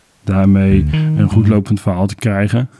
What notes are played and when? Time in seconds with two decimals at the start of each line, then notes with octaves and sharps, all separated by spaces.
0.71 D2
0.93 D#3
1.31 G2